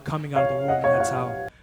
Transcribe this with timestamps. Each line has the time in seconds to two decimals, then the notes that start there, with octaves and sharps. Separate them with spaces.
0.36 C#5 F5
0.68 D#5 F#5
0.84 C#5 F5
0.94 F#5
1.00 C#5 F5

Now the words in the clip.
coming out of the womb, and that's how